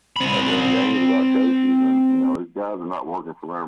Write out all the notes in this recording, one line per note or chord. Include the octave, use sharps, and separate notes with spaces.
C4 B5